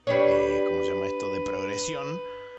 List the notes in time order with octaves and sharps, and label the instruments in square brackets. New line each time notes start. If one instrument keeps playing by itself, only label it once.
[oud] G3 D4 C#5 [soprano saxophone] B4